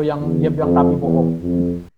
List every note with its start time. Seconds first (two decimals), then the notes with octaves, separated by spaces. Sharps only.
0.19 E2
0.60 F2
1.00 E2
1.41 F2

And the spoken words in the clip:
yang dia bilang tapi bohong.